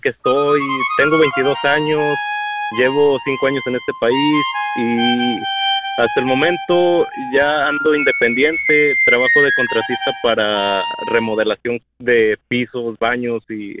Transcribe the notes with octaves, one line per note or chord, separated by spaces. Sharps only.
D#6
D#6
D#6
C#6
C6
C#6
D#6
F6
C#6
C6
F5
G5
A#5
G#5
C6
A#5
C6
A#5
C6
G#5
G5
G5
G5
G5
G#5
G5
G5
G#5
A#5
F6
C#7
C7
C#7
C7
C7
A#6
G#6
A#5
G5
G5
G5
A#5
A#5